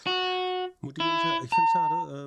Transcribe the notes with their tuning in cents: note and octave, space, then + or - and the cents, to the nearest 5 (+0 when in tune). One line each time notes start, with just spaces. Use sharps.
F#4 -15
E4 +20
A#5 -40